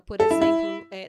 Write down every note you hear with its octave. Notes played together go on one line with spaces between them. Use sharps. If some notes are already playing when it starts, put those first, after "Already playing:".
A4
E4
E4